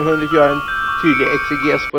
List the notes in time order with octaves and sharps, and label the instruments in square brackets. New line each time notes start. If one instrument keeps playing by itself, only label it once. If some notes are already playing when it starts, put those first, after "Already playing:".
Already playing: [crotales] D6
F6
E6
C#6
G6
C#6
E6 D7
C#7
D7
C#6
G6
C#6